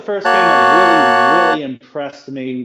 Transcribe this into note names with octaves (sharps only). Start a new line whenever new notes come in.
A#3 F#4 C#5 A5 F#6